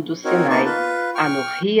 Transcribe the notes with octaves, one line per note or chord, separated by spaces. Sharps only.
C4 D#4 F#4 A#4 C#5
A#3 B3 D#4 A5 C#6
F4 B4
G5 C#6 F6